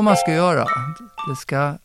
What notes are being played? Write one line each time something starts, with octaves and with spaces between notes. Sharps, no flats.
A4 C5 F5 G5 A5
D6 E6 A#6 C#7
A5 D6